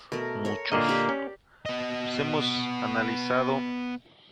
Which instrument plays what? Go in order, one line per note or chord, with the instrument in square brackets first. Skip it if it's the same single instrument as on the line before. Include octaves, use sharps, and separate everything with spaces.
[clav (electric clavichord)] B2 [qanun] A3 A#4
[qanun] A#4 C#5
[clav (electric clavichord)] A#2 D3 D#5 [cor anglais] A#3
[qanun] G4 D5
[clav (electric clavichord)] C#4
[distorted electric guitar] B3 D#5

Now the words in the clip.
muchos. Pues hemos analizado